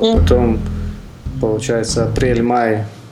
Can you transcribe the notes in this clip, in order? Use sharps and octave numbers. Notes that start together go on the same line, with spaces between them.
E1 E2
C3
A1 D#2
A#2 E3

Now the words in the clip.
Mm. Потом Получается, апрель-май